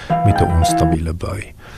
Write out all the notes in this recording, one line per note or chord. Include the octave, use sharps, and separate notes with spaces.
E3 F5
G#2
G5
E3
F5
E3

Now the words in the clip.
met 'n onstabiele bui